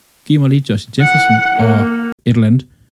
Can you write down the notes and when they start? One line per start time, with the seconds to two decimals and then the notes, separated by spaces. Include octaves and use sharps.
1.00 F#5
1.56 A#3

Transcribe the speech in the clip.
giv mig lige Justin Jefferson og et eller andet,